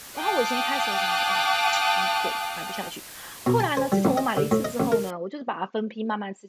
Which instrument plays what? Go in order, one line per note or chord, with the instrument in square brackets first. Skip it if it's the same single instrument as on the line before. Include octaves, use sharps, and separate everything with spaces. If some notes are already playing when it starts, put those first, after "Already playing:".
[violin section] F5 G5 A5 D6 D#6 F#6
[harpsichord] B2
A5
C5
G3
A1
D#5
D3
A2
D#5
A1
A#4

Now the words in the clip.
然后我以前一开始想说，哦。嗯，贵买不下去。后来呢，自从我买了一次之后呢，我就是把它分批慢慢吃。